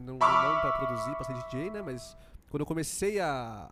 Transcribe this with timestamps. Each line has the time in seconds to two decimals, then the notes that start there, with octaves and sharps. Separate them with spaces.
0.21 E5 B5 C#6 D6 E6 F6